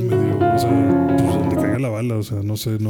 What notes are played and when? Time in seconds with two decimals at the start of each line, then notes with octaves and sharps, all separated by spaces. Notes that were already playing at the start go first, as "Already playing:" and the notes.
Already playing: F#3
0.12 F#1 F#4
0.31 F#1
0.41 F4
0.50 F#2
0.69 F#2 C#4
0.89 F3 C#4
1.08 F#1 C#4
1.27 F2 C#4
1.46 F2
1.57 D#4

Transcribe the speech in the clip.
medio, o sea, pues donde caiga la bala, o sea, no sé, no.